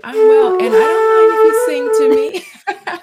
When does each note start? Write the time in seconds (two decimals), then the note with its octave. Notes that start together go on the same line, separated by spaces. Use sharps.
0.14 A4
0.42 F#4
0.65 B4
0.71 A4
1.57 B4
1.86 A4